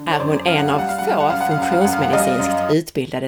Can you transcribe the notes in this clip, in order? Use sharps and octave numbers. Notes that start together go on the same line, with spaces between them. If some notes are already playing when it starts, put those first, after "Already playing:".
Already playing: D3
C#5
F#2 C5 D5
F#2 F5
F#5
F5
G3 F#5
F5
G3 F#5
F5
F#5
F#2 F5
F#5
F5
F#2 F#5
F5
F#2 F#5
F5
F#5
G3 D#5 F5
F#2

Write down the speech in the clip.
är hon en av få funktionsmedicinskt utbildade